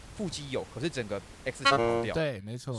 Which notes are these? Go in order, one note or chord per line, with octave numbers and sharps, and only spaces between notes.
C#4
C#3
A#2